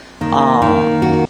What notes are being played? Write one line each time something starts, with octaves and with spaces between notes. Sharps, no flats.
D#3 A#3
D#3
F#4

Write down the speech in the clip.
어,